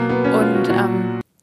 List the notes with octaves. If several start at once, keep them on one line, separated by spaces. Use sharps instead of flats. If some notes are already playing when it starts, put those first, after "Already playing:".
Already playing: B2 F#3 A#3
B3
C#4
F4
F#4
A#2 F#3 F#4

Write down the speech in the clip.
und ähm,